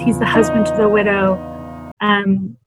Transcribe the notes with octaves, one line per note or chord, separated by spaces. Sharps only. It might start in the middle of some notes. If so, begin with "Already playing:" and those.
Already playing: E2 C#3 F3
D#4 D#5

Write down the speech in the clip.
He's the husband to the widow. Um,